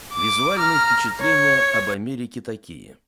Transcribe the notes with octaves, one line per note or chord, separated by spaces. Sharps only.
D6
A#5 F6
C#5